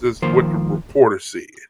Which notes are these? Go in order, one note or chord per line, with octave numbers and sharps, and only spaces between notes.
D#3 F3 A#3 C5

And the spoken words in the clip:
just what the reporter said?